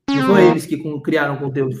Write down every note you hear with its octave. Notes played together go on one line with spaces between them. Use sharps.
C#4
C4
D#3 A#3